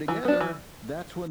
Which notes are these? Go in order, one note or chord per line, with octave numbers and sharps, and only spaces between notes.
E3
B3 D4
E3